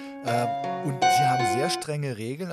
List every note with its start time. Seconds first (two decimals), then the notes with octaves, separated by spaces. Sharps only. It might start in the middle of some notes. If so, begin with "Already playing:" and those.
Already playing: C#4
0.27 C#3 F5
0.64 F#3
1.02 C4 F#5
1.39 F4 F#5